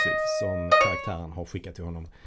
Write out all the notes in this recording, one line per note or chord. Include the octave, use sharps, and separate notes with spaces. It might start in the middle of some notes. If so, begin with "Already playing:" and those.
Already playing: D#5
D#5
C#5